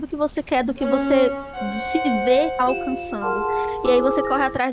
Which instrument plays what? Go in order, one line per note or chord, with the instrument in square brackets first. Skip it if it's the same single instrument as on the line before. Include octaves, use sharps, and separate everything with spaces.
[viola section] C#4
[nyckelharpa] C5 F#5
[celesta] F4 G4 F5 E7
G#4 A#4 F#5 A5 C6 F6
E4 G#4 C5 G#5 D6 E6
A#6